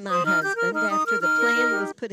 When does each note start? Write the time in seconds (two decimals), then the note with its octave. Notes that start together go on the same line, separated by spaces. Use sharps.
0.09 C5 D#6
0.25 D#4 F6
0.41 G4 G6
0.57 A#4 F6
0.74 D#4 F6
0.89 D#4 D#6
1.06 A#4 F6
1.22 D#4 F6
1.38 A#4
1.54 D#4
1.70 G4